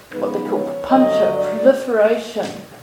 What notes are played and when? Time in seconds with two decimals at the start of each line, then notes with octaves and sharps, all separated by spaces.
0.11 C#3 F3 G#3 B3 D#4 B4
0.51 C#5
0.90 G2 D3 F#3 D#5
1.31 D5